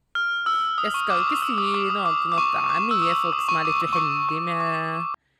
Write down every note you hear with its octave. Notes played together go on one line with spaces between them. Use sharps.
F6
E6
D#6
C#6
D6
D#6
E6
D#6
D6
D#6
D6
D6
C#6
D6
E6
D#6
D6
C#6
D6
C#6
C#6
D6
C#6
D6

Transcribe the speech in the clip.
Jeg skal jo ikke si noe annet enn at det er mye folk som er litt uheldige med